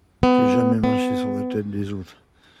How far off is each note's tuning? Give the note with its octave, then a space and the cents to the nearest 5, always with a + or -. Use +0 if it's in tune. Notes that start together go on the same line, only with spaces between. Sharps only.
B3 +25
B3 +30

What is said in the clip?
j'ai jamais marché sur la tête des autres.